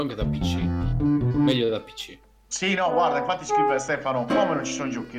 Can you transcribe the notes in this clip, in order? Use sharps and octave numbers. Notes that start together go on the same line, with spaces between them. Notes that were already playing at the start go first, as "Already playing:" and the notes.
D2
F2
F2
E1
D3
B2
D3
B3
G#4
C4 E4 C#5 D#5